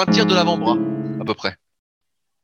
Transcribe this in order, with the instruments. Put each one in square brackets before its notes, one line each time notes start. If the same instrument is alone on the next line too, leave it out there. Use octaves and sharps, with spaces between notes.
[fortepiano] G#2 [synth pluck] F3
[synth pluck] C#3 A3 E4